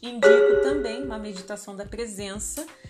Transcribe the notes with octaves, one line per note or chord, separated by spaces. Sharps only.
G4 G#4 C#5